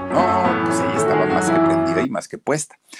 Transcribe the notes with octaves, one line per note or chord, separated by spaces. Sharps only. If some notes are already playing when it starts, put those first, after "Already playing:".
Already playing: F#2 C#4 C#5
F#2
A3 A4
F#2
A2 B3 B4
E3
C#4 C#5
A2
D#3 A3 A4
F#4
D#3 G#3 G#4
F#2 F#3 F#4
E3 E4
F#2